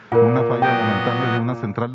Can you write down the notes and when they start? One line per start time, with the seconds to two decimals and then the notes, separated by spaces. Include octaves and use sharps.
0.12 A#2 F4 A#4 F#5
0.62 F#3 B3 D#5 G5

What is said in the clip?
una falla momentánea de una central